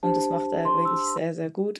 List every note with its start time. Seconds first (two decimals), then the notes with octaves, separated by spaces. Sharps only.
0.03 D4 G4 C5 A5
0.65 C6
0.85 E6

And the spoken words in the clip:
Und das macht er wirklich sehr, sehr gut.